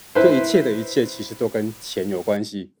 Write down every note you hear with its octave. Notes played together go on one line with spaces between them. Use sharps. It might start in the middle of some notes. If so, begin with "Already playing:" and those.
E4 B4 C5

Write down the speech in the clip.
这一切的一切其实都跟钱有关系。